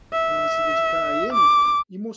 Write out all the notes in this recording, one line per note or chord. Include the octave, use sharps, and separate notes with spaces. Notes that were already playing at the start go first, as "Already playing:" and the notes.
E5
D6